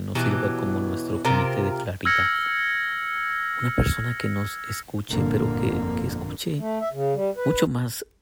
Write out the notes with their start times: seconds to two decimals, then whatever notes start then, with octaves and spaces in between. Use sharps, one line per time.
0.15 B2 E3 F#3 G4
1.25 C3 F4 A#4 G5
2.05 E6 F6 G#6 A#6 C#7
5.10 G1 F2 A#2 D3 A#3
6.59 A3
6.81 E5
6.93 C#3
7.14 G3
7.36 B4